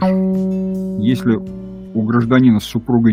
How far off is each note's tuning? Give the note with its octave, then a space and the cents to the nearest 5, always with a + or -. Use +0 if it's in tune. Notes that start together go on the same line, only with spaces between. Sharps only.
F#3 +35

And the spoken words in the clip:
ж, если у гражданина с супругой